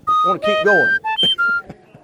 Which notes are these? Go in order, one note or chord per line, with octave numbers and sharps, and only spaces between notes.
D#6
D#5
G6
A5
G7
F6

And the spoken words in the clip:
want to keep going.